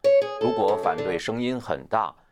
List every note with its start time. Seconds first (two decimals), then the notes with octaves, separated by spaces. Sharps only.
0.04 C#5
0.22 G#4
0.41 A4
0.68 F#2
0.83 A#3
0.98 D3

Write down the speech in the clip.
如果反对声音很大，